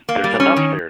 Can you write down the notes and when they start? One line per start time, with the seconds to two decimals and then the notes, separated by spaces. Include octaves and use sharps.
0.09 A#3
0.24 G3
0.40 C#4
0.56 D#3